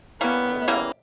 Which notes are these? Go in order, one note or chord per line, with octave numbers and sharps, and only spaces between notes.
E3 G3 A#3 B3 C#4
C#3 E3 G3 A#3